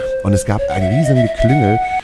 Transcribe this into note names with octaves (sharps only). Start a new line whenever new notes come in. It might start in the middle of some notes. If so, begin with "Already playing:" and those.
Already playing: C5
C#5
F#5
E5
E5
D#5
E5
E5
E5
F#5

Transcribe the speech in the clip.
Und es gab ein riesen Geklüngel